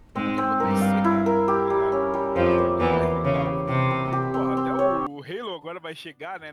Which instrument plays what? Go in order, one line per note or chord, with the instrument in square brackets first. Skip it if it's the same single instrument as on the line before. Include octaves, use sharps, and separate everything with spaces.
[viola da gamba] G#2 G#3 [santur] C4
[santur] C4
[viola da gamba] G2 G3 [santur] A#4
[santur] F5
E4
A#4
G4
G3
C#4
G3
[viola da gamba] F2 F3 [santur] C5
[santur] A#3
[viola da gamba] E2 E3 [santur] A#3
[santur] C5
[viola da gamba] C#3 [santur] C#5
[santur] G4
[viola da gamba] C3 [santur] G4
[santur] C4
G4
C4
C4
C#5